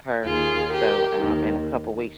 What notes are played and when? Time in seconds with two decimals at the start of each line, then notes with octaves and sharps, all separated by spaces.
0.24 D#2 D#3 F4 G#4
0.70 G4 A#4
1.18 D#2 D#3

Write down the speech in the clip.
her. So um, in a couple of weeks,